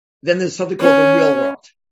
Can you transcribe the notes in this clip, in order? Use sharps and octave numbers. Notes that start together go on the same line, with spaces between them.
C#4 C#5